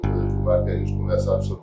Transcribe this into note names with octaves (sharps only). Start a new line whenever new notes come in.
G1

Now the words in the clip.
coisa do VAR, que a gente conversava sobre